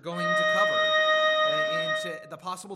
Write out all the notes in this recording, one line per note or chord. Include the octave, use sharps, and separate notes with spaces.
D#5 A#6